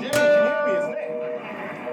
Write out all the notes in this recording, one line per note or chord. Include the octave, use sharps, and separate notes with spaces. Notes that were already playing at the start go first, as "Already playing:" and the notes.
D4 D5